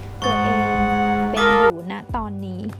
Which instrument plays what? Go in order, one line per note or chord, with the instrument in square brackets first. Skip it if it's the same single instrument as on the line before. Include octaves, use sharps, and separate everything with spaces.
[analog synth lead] G#2 [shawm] F#5 [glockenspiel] C#6 A6
[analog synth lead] F4 [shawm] A4 [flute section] A#4 [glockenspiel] D6 D#6 B6